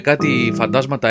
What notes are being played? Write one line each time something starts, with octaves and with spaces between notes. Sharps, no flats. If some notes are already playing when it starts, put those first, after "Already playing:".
A2 E3 G3 D#6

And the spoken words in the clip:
κάτι φαντάσματα